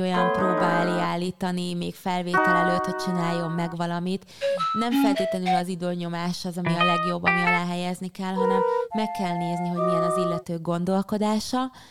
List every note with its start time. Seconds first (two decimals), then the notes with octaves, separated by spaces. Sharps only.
0.14 A3 B3 C#5 C6
0.38 D4 D#4
0.57 G3 A3
2.33 D#4 F#4
4.41 C#5
4.58 E6
4.91 C#4
5.16 E5
5.46 F#5
6.66 E3
6.81 D#5
7.27 G4
7.47 A4
8.36 A#4 B4 A#5 B5
8.91 F5 A5
9.76 F#4 D#5 D6 D#6